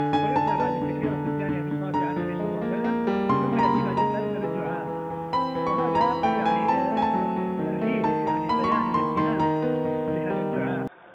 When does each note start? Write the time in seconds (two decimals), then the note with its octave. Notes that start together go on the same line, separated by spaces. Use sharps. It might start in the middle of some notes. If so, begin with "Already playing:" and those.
Already playing: D3 G#5
0.13 D3 G#5
0.36 D3 A5
0.47 A#5
0.58 B3 A5
0.81 D3
1.03 D3
1.26 D3
1.49 D3
1.71 D3
1.94 D3 A#5
2.16 F3
2.39 G#3
2.61 A#3
2.84 A#3
3.07 G3
3.29 C#3 C6
3.52 A#3
3.59 A#5
3.63 B5
3.75 C#3
3.97 G#3 A#5
4.20 G#3
4.43 E3
4.65 E3
4.87 E3
5.10 E3
5.33 C4 B5
5.55 E3
5.67 C#6
5.78 E3
5.95 A#5
6.01 E3 B5
6.23 A3 G5
6.46 E3 G#5
6.68 C4 A5
6.91 A3
6.97 G#5
7.02 A5
7.14 F#3
7.36 F#3
7.59 D#3
7.81 A3
8.04 D#3 A5
8.27 D#3 A#5
8.49 A#3 B5
8.64 C#6
8.72 A#3 C6
8.94 D#3 C6
9.17 D#3 C6
9.40 D#3 A#5
9.62 B3
9.85 D#3
10.07 D#3
10.30 G3
10.53 C3